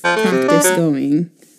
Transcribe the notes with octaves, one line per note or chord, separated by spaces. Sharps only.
F3
A3
C3
D4
F#3